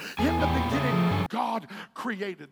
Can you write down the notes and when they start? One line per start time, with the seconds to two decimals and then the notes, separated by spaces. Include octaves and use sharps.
0.19 E2 A4 G#5
0.39 A#2 B3 G4
0.72 C#3 A3 G#4
0.92 F3
1.11 G2 C#3 A4 G#5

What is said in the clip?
In the beginning, God created.